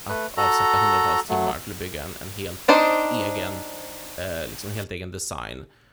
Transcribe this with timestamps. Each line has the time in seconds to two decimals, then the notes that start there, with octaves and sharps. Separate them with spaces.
0.09 A3 B4
0.37 F#4 A4 A#5
1.29 F#3 A3
2.68 C4 D4 D#4 C5